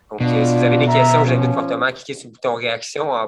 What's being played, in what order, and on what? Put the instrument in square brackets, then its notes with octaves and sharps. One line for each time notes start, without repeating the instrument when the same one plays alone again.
[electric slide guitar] B2 [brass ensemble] D4 F4
[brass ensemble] E5 A#5
F3 C#4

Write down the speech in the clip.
Donc, si vous avez des questions, j'invite fortement à cliquer sur le bouton réaction en